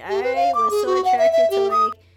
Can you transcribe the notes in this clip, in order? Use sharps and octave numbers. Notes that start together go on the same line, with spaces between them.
G4
B4
F5
D6
G#4
F#4
F#5
E5
E5
G4
D#6